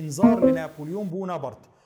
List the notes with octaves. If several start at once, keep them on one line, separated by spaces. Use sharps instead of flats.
A#3
C4